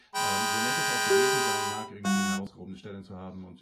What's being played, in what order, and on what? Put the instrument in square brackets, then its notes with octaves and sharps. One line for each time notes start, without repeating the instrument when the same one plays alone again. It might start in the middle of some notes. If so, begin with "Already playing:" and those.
[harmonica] G#3 G5 B5
[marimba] G4
[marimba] G3 [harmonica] F#4